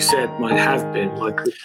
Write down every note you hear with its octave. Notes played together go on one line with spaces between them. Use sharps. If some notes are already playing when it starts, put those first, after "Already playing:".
Already playing: D#3 G#3
A#5
D#3 G#3 G#5